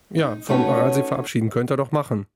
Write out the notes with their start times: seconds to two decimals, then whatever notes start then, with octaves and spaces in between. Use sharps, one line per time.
0.18 D#4
0.49 A3 C#4 D#4 F#4 B4 C#5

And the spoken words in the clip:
Ja, vom Aralsee verabschieden könnte er doch machen.